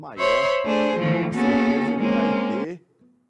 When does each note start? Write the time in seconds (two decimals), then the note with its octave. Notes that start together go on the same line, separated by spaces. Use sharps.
0.19 C5 C#5 E5 B5 C6
0.65 A3 D4 G#4 C5
0.98 E3 F3 A3
1.34 A#3 B3 C#4 F#4 G#4 A4
1.99 G#3 A#3 C4 C#4